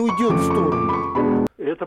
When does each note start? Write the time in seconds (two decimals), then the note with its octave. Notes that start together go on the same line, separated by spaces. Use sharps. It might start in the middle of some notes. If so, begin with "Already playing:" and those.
0.09 C#6
0.29 F2 C#3 F3 A3 D6
0.50 C#6
0.72 D6
0.89 B5
0.93 C#6
1.15 B2 G#3 B3 D4 B5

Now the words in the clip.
уйдет в сторону. Это